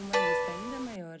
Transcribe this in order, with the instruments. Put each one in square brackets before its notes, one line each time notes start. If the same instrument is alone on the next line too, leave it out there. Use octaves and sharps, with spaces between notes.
[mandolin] B4 D5 A5